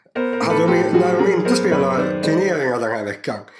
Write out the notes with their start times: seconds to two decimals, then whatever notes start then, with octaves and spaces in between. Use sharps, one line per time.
0.15 B3 A#4 C5
0.33 A#4 C5
0.41 A2
0.50 A4 B4
0.68 A2 G4 A4
0.93 F#3 F#4 G#4
1.19 F#3 G#4 A#4
1.45 B3 A#4 C5
1.71 F#2 B4 C#5
1.97 D#3 C5 D5
2.23 G#3 C5 D5